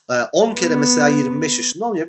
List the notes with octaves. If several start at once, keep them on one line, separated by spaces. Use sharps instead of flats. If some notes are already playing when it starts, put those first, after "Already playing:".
B3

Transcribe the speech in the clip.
10 kere mesela 25 yaşında olmuyor.